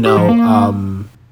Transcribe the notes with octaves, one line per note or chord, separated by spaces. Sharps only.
G4
F3
A#3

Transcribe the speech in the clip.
know, um,